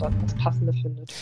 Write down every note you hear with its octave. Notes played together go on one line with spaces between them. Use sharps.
G#3
G2
G#2
D3
B2